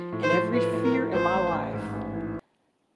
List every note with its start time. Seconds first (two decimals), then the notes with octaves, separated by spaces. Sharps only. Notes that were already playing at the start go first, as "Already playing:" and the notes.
Already playing: F3
0.12 A2
0.23 C5
0.33 F3
0.53 A2 B4
0.73 A2
0.83 A#4
0.93 A2
1.12 A1 C5
1.33 A1
1.53 A1
1.73 G#2
1.93 A1
2.14 E3